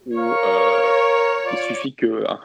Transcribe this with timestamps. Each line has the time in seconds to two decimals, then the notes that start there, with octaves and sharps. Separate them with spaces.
0.16 A#4 C#5 F5 C#6
1.44 F4 D5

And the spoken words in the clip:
où euh, il suffit qu'un